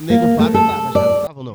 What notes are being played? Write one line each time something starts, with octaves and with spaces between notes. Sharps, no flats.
A#3
A3
A4
D5